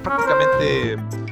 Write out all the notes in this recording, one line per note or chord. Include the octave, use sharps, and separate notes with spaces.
C#4
A#4
C5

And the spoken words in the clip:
prácticamente